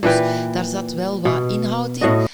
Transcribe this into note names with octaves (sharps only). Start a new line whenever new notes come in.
A#2 E3 B4 G5
B2
A2 F#4 D#5